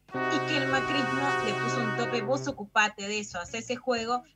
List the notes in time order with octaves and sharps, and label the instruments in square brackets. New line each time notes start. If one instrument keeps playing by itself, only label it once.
[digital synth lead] C3 [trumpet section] D#4 F#4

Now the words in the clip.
y que el macrismo le puso un tope, vos ocupate de eso, hace ese juego,